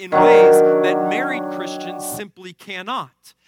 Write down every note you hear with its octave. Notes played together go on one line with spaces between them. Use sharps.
D#3 F#3 D4